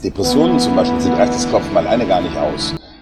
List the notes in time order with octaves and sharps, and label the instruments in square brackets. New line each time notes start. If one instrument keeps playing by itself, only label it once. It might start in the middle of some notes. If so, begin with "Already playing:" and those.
[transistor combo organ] D2 E3 [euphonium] B3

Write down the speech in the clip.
Depressionen zum Beispiel sind, reicht das Klopfen alleine gar nicht aus.